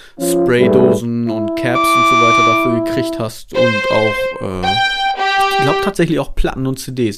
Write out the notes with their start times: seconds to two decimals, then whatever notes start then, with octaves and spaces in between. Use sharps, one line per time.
0.19 F3 C#4 F4
0.59 G#2 G3 A3 G#4 B4
1.28 E4
1.75 D6
3.55 C5
4.65 G5
5.20 G4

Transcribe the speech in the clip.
Spraydosen und Caps und so weiter dafür gekriegt hast und auch, äh, ich glaube tatsächlich auch Platten und CDs.